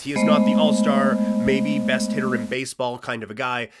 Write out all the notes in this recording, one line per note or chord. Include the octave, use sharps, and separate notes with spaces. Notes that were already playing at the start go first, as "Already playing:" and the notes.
G#3 A3 B3 C5 D#5 B5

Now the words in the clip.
He is not the all star, maybe best hitter in baseball kind of a guy